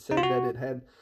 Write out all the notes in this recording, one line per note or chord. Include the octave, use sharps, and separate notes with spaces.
D#4
F4
F#4